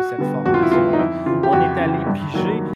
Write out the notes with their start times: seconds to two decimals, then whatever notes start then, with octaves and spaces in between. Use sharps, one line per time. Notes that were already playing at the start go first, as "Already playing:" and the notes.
Already playing: F#4
0.18 D3 G3 B3
0.46 F2 F#4
0.54 F4
0.63 E4
0.71 D3 G3 B3 F4
0.93 D#4
0.99 F2 E4
1.26 C#3 E3 F4
1.43 G4
1.53 F2 F#4
1.80 C#3 E3
2.07 G2
2.34 D#3 F#3 A#3